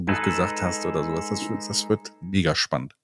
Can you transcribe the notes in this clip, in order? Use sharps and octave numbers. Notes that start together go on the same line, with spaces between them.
G#3 D#4 A4 B4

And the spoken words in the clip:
Buch gesagt hast oder sowas. Das, wird- das wird mega spannend.